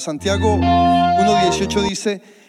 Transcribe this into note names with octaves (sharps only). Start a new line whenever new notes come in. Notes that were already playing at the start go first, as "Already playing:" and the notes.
F2 A5
F4
D#2 A#5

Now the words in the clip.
Santiago 1.18 dice,